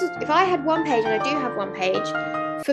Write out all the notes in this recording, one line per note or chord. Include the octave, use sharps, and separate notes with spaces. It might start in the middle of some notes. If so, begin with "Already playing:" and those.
Already playing: F3 F5 F6
D#2
D#2
D3 A5 A6
A#5 A#6
F3 G5 G6
D5 D6
D3 D5 D6
D3
D#3 D#5 D#6
F5 F6
D#3
D#5 D#6